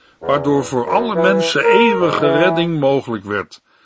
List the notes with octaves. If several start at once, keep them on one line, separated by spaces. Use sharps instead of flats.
E2
F#2
E3
A#4
G#2
E3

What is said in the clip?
waardoor voor alle mensen eeuwige redding mogelijk werd.